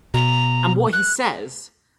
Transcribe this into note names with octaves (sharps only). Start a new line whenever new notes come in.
B2 A#5
F#6